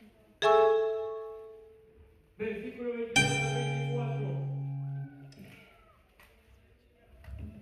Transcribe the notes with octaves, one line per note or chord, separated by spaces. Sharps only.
G#4 A4 E5 G#5 C#6 E6
C#3 G5